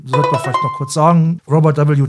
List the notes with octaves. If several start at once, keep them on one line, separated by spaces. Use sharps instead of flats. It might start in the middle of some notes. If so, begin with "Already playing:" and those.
B4
B4
E5
F#4
C6